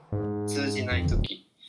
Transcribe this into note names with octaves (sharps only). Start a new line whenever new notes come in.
G#2
F2
D#1